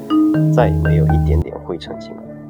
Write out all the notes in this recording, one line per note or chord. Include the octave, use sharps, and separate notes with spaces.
D#4
D#3
E2
D#3
D#2